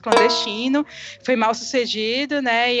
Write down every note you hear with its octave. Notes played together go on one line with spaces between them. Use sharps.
A#3 E4